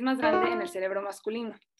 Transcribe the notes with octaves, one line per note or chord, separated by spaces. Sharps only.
D#4
F#4
F4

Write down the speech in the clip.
más grande en el cerebro masculino